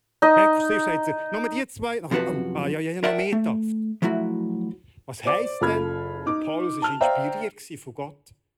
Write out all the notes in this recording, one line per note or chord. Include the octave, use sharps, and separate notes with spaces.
D#4 D#5
F#2 C3 F3 F#4 B4 A5
A#4 D5 E5 F#5 G5 A5
A3
F3 F#3 A3 E4 F#4
C5 D5 D6
F#1 F4 A4 B5 F6 G#6
D#4 D6
A5 F6
C5 D5 E5 F5 G5 A#5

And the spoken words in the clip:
Merkst du, sagt er, nur die zwei, oh, ah, ja, ja, ja, noch mehr getauft. Was heisst denn, der Paulus war inspiriert von Gott,